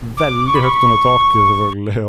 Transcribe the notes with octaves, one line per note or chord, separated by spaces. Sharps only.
D6
C#6
B5
C#6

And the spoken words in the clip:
Veldig høyt under taket, selvfølgelig.